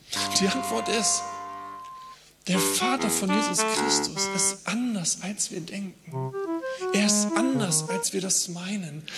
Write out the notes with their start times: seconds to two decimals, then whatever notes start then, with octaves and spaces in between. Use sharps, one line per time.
0.16 G2 F5 C6
2.54 G2
2.80 F#4
2.98 E2
3.28 D4
3.58 A3
3.76 D2
4.16 G3
6.12 C3
6.33 G4
6.46 E4
6.62 C5
6.80 F#4
7.03 G#3
7.30 E4
7.54 C#3
7.67 D#3
7.88 A#4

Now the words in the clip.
Die Antwort ist, der Vater von Jesus Christus ist anders, als wir denken. Er ist anders, als wir das meinen.